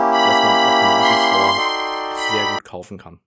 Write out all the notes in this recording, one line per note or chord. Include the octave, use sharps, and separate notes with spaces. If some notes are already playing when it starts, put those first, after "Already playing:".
Already playing: A#3 C#4 E4 G4
B5
C6
C6
D#4 F#4 A4 D5 G5
B5